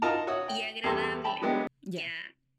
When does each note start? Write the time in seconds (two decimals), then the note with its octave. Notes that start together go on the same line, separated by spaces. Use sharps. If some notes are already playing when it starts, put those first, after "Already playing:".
0.02 D#4 F4 F#4 A#4 A5 A#5
0.27 F#4 C#5 F#5 D#6
0.48 G5
0.84 E2 G3 B3 A4 C6
1.24 G5 A5 B5
1.42 F#3 G#3 B3 D4 G4